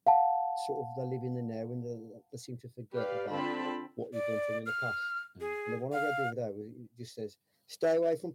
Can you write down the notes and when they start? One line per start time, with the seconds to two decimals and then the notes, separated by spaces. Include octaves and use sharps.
0.07 F5 F#5 A5
2.92 G4 B4 D5 F5
3.30 D3 C4 F4 A5 B5
4.13 D5
4.66 F6
5.40 G#4
5.93 F5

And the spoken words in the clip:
sort of they live in the now and they, they seem to forget about what you've done for them in the past. Mm. And the one I read the other day was it just says, "Stay away from